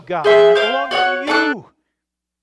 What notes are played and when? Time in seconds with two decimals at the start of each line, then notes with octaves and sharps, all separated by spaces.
0.24 G#4 C5 E5
0.55 C5 F5 G5
0.91 F#4 C#5 D#5 F#5
1.27 D4 A4 D6 F#6